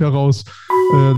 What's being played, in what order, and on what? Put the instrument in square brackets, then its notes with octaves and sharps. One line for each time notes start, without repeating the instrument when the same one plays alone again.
[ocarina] F#4 [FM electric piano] B5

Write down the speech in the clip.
heraus äh,